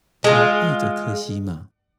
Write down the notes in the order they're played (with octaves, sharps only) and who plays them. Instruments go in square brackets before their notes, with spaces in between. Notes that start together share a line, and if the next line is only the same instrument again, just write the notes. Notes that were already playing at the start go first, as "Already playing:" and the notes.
[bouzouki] G#3 F4